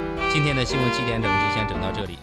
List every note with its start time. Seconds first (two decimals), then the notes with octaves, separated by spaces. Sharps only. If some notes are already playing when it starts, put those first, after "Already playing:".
Already playing: E3 G3
0.18 G4
0.70 G3 A#3 F4
1.22 D4
1.74 F3 A3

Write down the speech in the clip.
今天的新闻七点整就先整到这里。